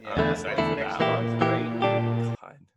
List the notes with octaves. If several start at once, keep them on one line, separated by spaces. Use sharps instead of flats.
E2 D3 A3 E4
E2 D3 A3 E4
A#2 E3 A#3 E4 G4
A#2 E3 A#3 E4 G4
A#2 D3 G3 D4 G4